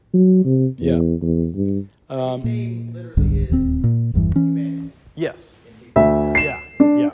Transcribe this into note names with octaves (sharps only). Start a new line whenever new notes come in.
F#3
C3
E2
E2
G2
A#2
D#1 B1 G2 D3
D1 D#2 F3 C4
A#2
G1 E2 G2 E3
E3 C#4
D2 E5
C7 E7
D4